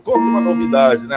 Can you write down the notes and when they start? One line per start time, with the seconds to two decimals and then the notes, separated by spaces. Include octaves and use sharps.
0.15 A#3 E4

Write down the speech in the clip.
Conta uma novidade, né?